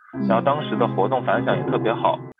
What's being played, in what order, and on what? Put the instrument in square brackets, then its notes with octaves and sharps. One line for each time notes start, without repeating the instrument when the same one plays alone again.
[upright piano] C3 [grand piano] E4
[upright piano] C3 [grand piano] C4
[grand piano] B2
G#3
[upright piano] C3 [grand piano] E4
[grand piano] C4
B2
G#3
[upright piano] C3 [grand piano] B3
[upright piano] B2 D3 [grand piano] G#4
[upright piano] C3 E3 [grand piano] B3
[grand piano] F4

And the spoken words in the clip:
然后当时的活动反响也特别好，